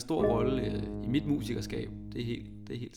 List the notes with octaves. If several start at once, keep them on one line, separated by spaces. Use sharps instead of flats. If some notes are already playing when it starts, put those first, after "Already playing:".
A1 G#2 F#4 G#4 D#5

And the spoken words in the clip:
stor rolle øh, i mit musikerskab, det er helt, det er helt